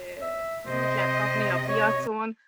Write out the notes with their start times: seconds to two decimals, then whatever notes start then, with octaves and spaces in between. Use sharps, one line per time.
0.22 E5
0.67 C3 C5 D#5
1.68 C#5